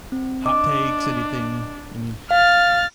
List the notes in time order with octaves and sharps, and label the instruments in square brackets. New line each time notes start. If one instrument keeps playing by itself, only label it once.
[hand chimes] C4
[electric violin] D4 [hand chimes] D#5 D6
[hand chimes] F5 [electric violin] F6 A6